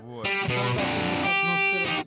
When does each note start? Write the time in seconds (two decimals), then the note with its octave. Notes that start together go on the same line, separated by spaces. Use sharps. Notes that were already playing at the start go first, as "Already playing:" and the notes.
0.24 G3
0.49 B2
0.78 F2 D3
1.23 G4
1.85 D#4 G4